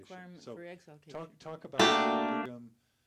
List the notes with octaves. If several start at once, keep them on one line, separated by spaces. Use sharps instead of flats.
A3 A#3 D4 F#4 G4 A4